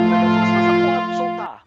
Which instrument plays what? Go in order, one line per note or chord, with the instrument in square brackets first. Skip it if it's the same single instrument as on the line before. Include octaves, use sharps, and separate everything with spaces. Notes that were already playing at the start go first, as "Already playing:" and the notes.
Already playing: [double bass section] A2 F3 A3 [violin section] F4